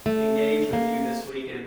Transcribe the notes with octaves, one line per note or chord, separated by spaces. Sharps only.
A3
A#3